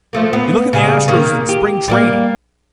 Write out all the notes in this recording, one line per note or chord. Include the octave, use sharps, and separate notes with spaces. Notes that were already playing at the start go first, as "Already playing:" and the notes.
F3 A3 A#3
B3
C#3 G3 G#4
D#3 A#3
G4
G3 G#3 A#3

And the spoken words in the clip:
You look at the Astros in spring training,